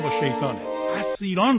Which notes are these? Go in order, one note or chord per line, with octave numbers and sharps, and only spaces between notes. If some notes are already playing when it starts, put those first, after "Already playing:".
Already playing: A#3 D4 A4
D#4 G4 C5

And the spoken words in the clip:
با شیطانه. اسیران